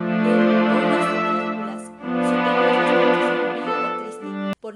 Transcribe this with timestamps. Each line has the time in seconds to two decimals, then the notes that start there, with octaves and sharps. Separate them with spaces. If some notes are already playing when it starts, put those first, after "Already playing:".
Already playing: F3 A3 D4
0.37 C5
0.92 E5
2.02 F3 B3 D4
3.67 A4
4.21 G3 D4